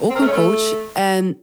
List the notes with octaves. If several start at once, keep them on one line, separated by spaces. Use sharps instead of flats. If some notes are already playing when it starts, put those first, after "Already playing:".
C4
A#4
A3
C#4
A3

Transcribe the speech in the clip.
ook een coach. En